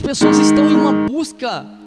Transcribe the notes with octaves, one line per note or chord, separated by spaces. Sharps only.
G#2 D#3
G#2 D#3